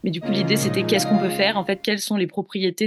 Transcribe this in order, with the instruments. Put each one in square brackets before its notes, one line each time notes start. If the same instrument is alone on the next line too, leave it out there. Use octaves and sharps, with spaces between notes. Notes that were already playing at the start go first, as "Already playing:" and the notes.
[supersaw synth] C#3 A#3 C#4 F4 [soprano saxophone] D#5
[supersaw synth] A#2 F3 G#3 D#4
[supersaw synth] C#3 G#3 F4 [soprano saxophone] F5
[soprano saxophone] D#5
F5